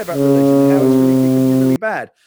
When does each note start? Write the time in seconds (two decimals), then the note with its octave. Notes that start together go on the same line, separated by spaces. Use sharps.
0.13 C#3
0.78 C3